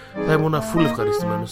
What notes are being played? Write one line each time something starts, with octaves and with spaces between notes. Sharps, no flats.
E3 G3 C4 D#4 G#4 D5
A3
A#3 D#5
G#4
F3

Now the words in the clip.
θα ήμουν full ευχαριστημένος.